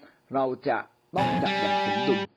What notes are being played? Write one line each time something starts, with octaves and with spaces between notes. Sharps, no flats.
B1 F2 G#5
G3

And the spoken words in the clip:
เราจะต้องจัดอย่างสมดุล